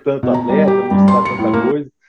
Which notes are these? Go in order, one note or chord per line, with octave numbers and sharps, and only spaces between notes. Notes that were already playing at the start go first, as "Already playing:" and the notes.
B2
A#5
G3
G4
G2
C6
C#7
A2
A#3